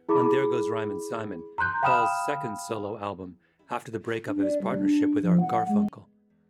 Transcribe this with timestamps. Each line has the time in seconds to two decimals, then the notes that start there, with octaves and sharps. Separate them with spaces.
0.09 E4 G#4 B5 D6
1.58 A#5 C6 F#6 G6
1.83 F5 G5 B5 D#6 F6 E7
4.28 D4
4.42 D5
4.61 G3
4.75 D4
5.22 F3
5.41 F#5
5.69 G#3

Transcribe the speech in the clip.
on There Goes Rhymin' Simon, Paul's second solo album after the breakup of his partnership with Art Garfunkel.